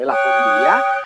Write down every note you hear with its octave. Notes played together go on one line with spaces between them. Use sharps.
C#5 G5 D#6 F#6